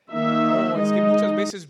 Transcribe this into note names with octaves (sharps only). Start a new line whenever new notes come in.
D#3 A#3 D#4 E5
G#3 D#4 D#5